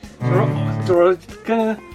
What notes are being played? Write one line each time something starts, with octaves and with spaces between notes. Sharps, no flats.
B2 D3
A2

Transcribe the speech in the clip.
就是说就是跟